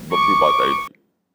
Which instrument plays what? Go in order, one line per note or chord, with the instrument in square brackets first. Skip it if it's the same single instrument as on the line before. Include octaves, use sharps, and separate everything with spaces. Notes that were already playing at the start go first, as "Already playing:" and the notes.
[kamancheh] C#6 D6